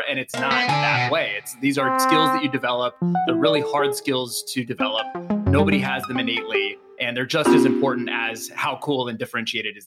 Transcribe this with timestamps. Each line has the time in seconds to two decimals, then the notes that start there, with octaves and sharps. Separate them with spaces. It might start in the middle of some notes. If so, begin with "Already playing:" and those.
0.34 A#3 C4
0.51 B3
0.69 D3 D4 G#5
0.94 B2
1.81 C4
3.02 F3
3.15 F#5
3.27 E4
3.44 D5
3.55 A4
3.79 G#4
4.80 C4
4.98 G5
5.15 F3
5.30 G#3
5.46 F#2
5.59 G3
5.72 G3
5.85 F#5
6.03 D#6
6.15 C4
6.37 A4
6.54 G4
7.45 B3 C#4 D#4 F4 G4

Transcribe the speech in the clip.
And it's not that way. It's these are skills that you develop. They're really hard skills to develop. Nobody has them innately and they're just as important as how cool and differentiated is